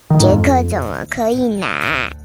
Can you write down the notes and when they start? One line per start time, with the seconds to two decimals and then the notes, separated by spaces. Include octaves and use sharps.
0.10 D#3
0.20 G#2
0.29 F2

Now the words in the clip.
杰克怎么可以拿？